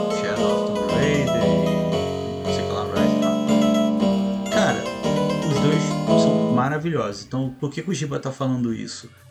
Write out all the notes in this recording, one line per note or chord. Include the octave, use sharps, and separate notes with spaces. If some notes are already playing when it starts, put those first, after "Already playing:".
Already playing: A#2 F3 G#3
A4
A#2 F3 G#3 A#4
B4
B4
E2 B2 G3 C5
C#5
D5
E5
E2 B2 G3
D#5
F#2 C#3 F#3
F#2 C#3 F#3
D2 D3 G3 D#5
E5
D2 D3 G3 F5
E5
E5
C2 A#2 G3
F5
C2 A#2 G3 E5
C#5
C5
D#2 D3 G3 A#4
B4
C5
A#4
G#4
D#2 D3 G3 A4
A4
F4
A2 E3 G#3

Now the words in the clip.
Shadow of Tomb Raider e não sei o que lá, Rising lá. Cara, os dois são maravilhosos. Então, por que, que o Giba tá falando isso?